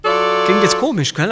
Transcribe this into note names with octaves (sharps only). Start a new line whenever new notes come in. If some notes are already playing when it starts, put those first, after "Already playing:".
F#3 F4 A4 D5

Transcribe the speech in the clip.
Klingt jetzt komisch, gell?